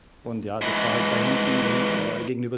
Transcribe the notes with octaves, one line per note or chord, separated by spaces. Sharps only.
G#2 E3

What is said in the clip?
und ja, das war halt da hinten hin, äh, gegenüber